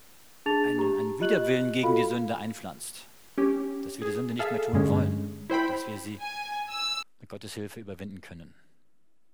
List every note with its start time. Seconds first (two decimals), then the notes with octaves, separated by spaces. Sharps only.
0.46 D4 G#4 A5 A6 F7
0.78 G4 A#5
1.20 F4 G4 D#5 F#6 F#7
1.83 F4 F#4 A4 F5 B5
3.38 C#4 G4
4.02 G#4
4.39 G#4 A4 E5 F5
4.73 G2 D3 G#3 C#4
5.50 E4 C5 G5 B5
6.21 G#5
6.72 E6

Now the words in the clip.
eine, einen Widerwillen gegen die Sünde einpflanzt. Dass wir die Sünde nicht mehr tun wollen, dass wir sie mit Gottes Hilfe überwinden können.